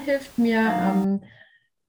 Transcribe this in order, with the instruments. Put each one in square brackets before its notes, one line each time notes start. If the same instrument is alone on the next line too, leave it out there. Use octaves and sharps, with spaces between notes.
[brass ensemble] D2 A#3 F5 [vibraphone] F#3 D#4 A#5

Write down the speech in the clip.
hilft mir ähm,